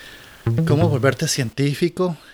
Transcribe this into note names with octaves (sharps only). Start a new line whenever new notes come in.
A#2
E3
B2
A2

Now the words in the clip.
cómo volverte científico,